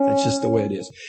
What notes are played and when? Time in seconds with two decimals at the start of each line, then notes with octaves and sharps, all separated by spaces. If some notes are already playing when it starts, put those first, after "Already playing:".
Already playing: C#4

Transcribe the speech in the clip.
That's just the way it is.